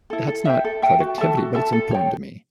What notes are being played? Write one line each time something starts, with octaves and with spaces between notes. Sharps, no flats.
E4 A4
A4
E5 G5
A4
E5 G5
F#4
A4 E5 A5
F#4
A4 E5 A5
A4
C#5 G5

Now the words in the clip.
that's not productivity, but it's important to me.